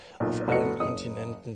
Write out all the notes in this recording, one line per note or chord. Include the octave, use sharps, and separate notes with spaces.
B1 A#2
F1 A2 B3 F#4 D#5 C#7
F#1 D#5 D#6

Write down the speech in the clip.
auf allen Kontinenten